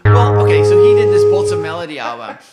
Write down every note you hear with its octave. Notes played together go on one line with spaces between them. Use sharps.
G#2 G#4